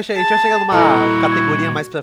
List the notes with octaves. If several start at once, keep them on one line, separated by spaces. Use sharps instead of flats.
G#4 A5
A#2 G3 E4 F#4 A4 D#5 A#5
G#6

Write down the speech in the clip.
a gente vai chegar numa categoria mais pra